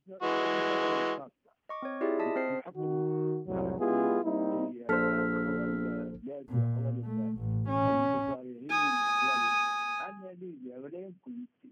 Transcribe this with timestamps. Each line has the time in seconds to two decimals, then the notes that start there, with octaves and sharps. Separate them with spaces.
0.22 E3 G#3 F#4
1.69 D#5 C#6 D6
1.82 C4 C#5
2.01 E4 F4 G4 G#4 D5 E5
2.19 D#5 A5 D#6 B6
2.35 C4 C5 C7
2.76 D#3 F#4
3.47 C2 F2 A2 F#3
3.79 G#3 B3 E4 F4 G4 G#4
4.23 G3 A#3 C4 D#4 E4
4.89 A#1 A4 C5 E6 F6 B6
6.48 A#2
7.04 A3
7.37 A1
7.68 C#4
8.70 G#5 D#6